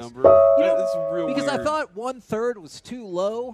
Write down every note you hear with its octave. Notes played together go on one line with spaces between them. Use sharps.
C#5 E5 D#6